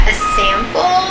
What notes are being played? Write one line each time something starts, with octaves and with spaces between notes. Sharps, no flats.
D#6